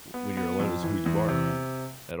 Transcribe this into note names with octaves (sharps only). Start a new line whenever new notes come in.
B3
B3
F2
E3
E2
C3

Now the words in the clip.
when you're alone is who you are. That